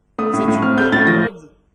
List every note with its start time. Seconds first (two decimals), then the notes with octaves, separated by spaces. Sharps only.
0.18 A3 D#6
0.33 A2
0.48 A2
0.62 C4 F6
0.77 A3 G6
0.92 A2 A6
1.07 F3 A#6